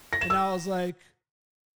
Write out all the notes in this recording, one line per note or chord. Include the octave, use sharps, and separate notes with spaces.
A#6
E7
E6